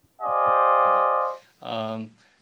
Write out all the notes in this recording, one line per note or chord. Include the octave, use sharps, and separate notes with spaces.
G4 C5 D5 D#5 F5 G#5